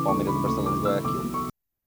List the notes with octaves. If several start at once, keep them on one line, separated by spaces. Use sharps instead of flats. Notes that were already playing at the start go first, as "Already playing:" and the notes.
Already playing: C#3 E3 D6
D2 C#6
C#3 B5
D2 C#6
E3 D6
D2 E6
B1 D6
B2
C#6